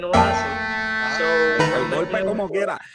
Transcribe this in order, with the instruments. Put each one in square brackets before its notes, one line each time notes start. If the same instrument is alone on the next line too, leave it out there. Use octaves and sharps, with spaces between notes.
[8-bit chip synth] F2 A#3 E5 [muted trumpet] A3 [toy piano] G5 A5
[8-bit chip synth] D#3 B4 A#5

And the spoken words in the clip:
no hace. Ah. el, golpe como quiera.